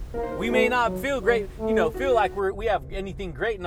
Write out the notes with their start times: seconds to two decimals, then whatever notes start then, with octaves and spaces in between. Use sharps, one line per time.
0.14 A#3 A#4
0.23 C5
0.32 A#4
0.41 F#4
0.50 A3 D#4
0.86 F#3
1.22 G3
1.58 A3
1.94 F#4